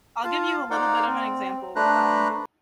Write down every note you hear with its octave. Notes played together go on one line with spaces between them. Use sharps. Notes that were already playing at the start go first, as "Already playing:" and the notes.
F4 F5 A5
D#4 C5 D5 F5 F#5
C4
A3 D4 B4 C5 A#5 F#6